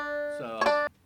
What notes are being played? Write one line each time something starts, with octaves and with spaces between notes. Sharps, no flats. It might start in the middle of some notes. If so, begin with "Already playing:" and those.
Already playing: D4 D5
C#5
D4 D5